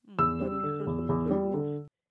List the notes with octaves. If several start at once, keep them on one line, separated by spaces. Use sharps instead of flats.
E2 E6
G3
D3
E2
E2
G3
D3